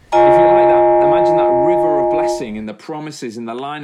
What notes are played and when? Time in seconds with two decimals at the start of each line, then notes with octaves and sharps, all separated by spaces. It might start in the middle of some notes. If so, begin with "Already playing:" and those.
0.12 F4 D#5 G#5 A#5